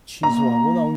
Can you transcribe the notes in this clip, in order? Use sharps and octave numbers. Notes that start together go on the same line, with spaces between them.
A#3 A#5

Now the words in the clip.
취소하고 나온